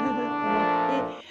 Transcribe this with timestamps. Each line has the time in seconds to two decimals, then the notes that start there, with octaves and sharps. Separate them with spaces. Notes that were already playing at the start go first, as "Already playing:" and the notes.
Already playing: E2 D3 A3 D4
0.45 A#2 F3 A3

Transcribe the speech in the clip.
思って